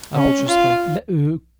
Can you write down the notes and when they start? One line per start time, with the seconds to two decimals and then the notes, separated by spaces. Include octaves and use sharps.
0.16 C#4
0.48 F4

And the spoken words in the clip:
à Alors, peu de choses près. Là, euh,